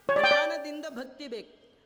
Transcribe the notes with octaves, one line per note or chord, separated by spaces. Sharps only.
C#5
D5
G5
D5